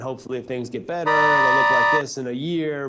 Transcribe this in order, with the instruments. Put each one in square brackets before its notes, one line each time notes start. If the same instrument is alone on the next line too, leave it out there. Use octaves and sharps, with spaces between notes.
[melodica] D5 A#5 B5 D#6